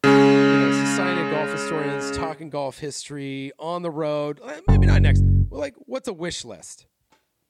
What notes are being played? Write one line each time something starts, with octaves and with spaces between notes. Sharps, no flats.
C#3 G#3 C#4
F#1